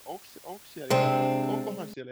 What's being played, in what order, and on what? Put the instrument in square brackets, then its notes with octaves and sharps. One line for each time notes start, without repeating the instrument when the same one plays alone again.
[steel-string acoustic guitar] C3 C4 D4 [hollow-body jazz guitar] G#3 C5